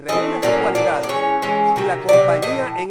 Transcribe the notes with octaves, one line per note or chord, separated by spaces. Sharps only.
E3 A3 C4 D#5
A2 F#3 A#3 C#4 D5
A2 F#3 A#3 D5
D5
E3 G#3 C#4 C#5
E3 G#3 C#4
C3 D#3 F#3
C3 D#3 F#3 D5
A2 E3 D#5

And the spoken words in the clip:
reúne esas cualidades y la compañía en